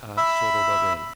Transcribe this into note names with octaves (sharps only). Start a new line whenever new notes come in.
E5 B5 E6